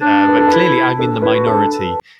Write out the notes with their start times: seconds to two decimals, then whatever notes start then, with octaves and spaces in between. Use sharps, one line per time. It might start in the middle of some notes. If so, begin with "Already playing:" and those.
Already playing: D4
0.28 B4
0.38 A4
0.47 B4
0.52 E4
0.63 E4
0.75 E4
0.98 D4 A4
1.10 C#4
1.22 E4 B4
1.34 F#4
1.46 D4 A4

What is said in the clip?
Uh, but clearly, I'm in the minority